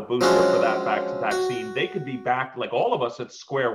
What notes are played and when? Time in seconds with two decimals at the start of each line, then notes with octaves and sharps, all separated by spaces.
0.21 F3 F#3 G#3 C#4 D4 F#4
1.31 F#4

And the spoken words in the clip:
booster for that back vaccine, they could be back like all of us at square